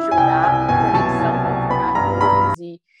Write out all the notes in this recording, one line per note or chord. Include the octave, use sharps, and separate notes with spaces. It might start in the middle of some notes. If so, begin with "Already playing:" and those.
Already playing: E4
G#5
C2 G5
C2 G#5
B2 G#5
F#3 A5
C2
C2
B3 B5
G2 A#5
G2 B5